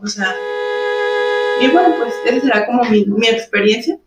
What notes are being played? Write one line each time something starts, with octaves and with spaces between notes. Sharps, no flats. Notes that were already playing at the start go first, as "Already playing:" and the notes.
G#4 B4